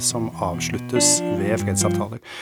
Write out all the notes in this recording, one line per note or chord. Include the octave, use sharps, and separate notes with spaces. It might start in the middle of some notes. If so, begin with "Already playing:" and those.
Already playing: B2
E2
E2
B2
B2
F3 D4
F3
G2
G2
F3